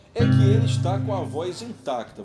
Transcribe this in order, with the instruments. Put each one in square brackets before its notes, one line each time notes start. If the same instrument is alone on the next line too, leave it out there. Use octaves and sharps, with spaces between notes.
[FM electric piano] G#2 C3 C4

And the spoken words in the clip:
é que ele está com a voz intacta.